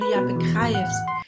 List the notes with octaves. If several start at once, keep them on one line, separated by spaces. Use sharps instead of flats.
B4
B2
E2
A1
F#5
C6